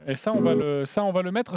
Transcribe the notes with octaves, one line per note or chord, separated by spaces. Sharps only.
B2 G#3 B3